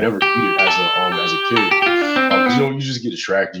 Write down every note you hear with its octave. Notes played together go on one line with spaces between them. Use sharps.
G4
G4
A4
G4
A4
G4
G4
F4
D4
C4
C4
B3